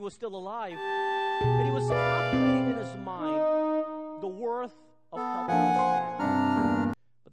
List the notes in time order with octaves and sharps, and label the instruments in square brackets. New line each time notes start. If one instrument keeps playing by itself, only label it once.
[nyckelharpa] G4 A5
[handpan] B2 G#4
[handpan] B4 E5 [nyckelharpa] D5 F5
[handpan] C4
[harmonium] D#4
[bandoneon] B3 A4
[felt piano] F3 A#3 D4 [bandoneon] F#5 G#5
[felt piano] C5 C6
[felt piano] G2 C3 [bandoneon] D4 A#5 F6
[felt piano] E2 G2 A#2